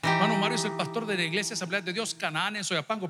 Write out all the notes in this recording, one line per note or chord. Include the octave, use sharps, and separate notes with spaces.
E3 D#4 G4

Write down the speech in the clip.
Hermano Mario es el pastor de la iglesia Asamblea de Dios Canaán en Soyapango.